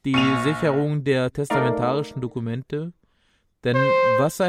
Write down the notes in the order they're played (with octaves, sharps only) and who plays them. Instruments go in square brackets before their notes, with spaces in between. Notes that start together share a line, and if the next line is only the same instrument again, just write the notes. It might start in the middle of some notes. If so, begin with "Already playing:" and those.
[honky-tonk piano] A#1 D#7 F7 [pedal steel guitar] C#6
[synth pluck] A3 D#4 A#4 D5 F5
[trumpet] C5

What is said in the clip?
die Sicherung der testamentarischen Dokumente, denn Wasser